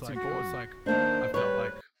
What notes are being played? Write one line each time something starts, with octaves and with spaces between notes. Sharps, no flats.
F#4
D#3 A#3 D4 C5
G3 B4 C#5